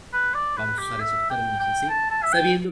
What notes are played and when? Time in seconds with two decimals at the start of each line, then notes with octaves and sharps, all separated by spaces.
0.13 B4
0.34 D5
0.57 B4
0.78 G4
1.00 E5
1.30 G5
1.59 G5
1.89 A5
2.10 A5
2.23 E5
2.33 G5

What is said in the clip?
Vamos a usar esos términos en sí, sabiendo